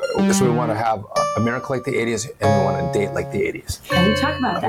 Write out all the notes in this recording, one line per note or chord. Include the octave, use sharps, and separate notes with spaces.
F6
G3
D#3
D5
C#3
F2 C#3 D4 C5 C#5 C#6 A6 F#7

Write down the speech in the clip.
uh, so we want to have America like the '80s, and we want to date like the '80s. And we talk about that.